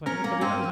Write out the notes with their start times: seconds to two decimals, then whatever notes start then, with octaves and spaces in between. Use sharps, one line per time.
0.06 C#4 A#4
0.24 A#3
0.41 C4 C#4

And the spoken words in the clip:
weiß nicht, ich habe irgendetwas Ja.